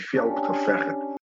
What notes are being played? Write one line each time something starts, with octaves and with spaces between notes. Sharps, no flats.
C#4 D4 G4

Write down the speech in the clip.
veld geveg het?